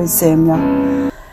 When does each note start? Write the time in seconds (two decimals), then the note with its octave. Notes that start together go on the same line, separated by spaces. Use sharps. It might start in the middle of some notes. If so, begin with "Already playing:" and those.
Already playing: C2 B2 G#3
0.53 F2 C#3 E3 G#3 B3